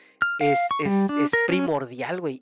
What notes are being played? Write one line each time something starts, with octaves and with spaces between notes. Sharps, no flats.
F6
F5
C#6
G3
D4
A#4
C#4